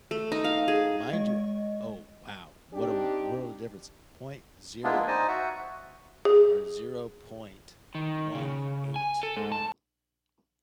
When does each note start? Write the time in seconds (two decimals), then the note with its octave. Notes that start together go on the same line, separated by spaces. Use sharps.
0.11 A3
0.32 D#4
0.44 F5
0.68 G#4
1.13 G#3 D#5
2.73 C4 D4 D#4 G4
4.84 G#3 A#3 B3 D4 E4 F4
5.08 D#4 C5 D5 D#5 G#5
5.28 F#4 E5 F#5
6.25 G#4
7.95 D#3
8.35 C#3
8.96 G#5
9.23 A4
9.37 G#2
9.52 A5